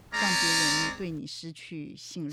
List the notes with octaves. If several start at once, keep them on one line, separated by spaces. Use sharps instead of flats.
G#3 C4 C#4 D5 A#5